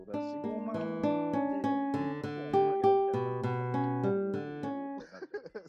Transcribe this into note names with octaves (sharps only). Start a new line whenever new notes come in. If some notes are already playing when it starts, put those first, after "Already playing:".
D4
A#3
E3
D4
C#4
C#4
D3
D3
G4
G4
B2
B2
C#4
G3
D3
C#4